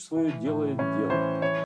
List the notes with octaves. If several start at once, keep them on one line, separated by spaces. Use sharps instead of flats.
E3
A2
E3 C#4
E3 C5
E3 C#5